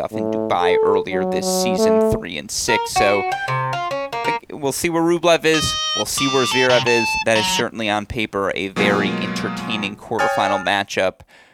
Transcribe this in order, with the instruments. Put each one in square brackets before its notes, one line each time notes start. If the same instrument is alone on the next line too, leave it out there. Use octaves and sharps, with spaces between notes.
[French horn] A2
A4
F#3
F#3
A3
[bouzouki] A#4
F#4
G5
C3
F4
C#4
A#3
A#3
[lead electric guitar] D#5
G3
A4
C3
A5
F#3
[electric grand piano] B2 F#3 G#3 A#3 F4 G#4
C#5 G5 G#5 D#6 F6 A6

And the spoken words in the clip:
off in Dubai earlier this season, three and six. So we'll see where Rublev is. We'll see where Zverev is. That is certainly on paper a very entertaining quarterfinal matchup.